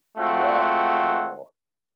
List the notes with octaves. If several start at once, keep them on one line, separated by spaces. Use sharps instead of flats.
G#3 A3 C4 F4 F#4 F#5